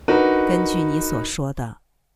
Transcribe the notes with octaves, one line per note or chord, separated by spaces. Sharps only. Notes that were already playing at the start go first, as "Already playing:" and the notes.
D4 D#4 F#4 A#4 B4